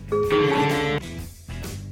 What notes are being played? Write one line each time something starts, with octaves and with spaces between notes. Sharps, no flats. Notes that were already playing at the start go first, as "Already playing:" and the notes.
G#4
D#3 G#4
D3
C#3
D3 A5
F5